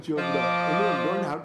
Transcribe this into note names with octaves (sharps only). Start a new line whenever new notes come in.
F3 D#5 D6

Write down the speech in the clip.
chopra no don't have